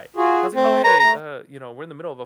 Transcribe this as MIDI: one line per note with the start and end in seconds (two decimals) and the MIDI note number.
0.16 0.46 65
0.16 0.46 66
0.16 0.46 68
0.55 0.78 57
0.55 0.81 60
0.84 0.95 70
0.84 0.95 71
0.84 0.95 73
0.84 0.98 82
1.00 1.14 57
1.00 1.11 82